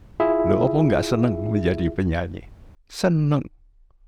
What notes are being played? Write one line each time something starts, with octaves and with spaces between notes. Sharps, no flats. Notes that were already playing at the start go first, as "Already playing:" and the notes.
E4 F4 G#4 E5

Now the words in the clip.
Lo apa nggak seneng menjadi penyanyi? Seneng.